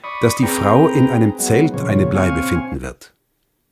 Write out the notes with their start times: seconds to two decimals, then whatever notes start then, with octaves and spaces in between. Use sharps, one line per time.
0.04 D5 B5 C#6 D#6
0.43 C4 G#4 B4 G5 A#5
1.39 F#3 G#3 B3
1.74 A#2 C#3 F3 C#5
2.15 C4 F5 G#5 C#6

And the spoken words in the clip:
dass die Frau in einem Zelt eine Bleibe finden wird.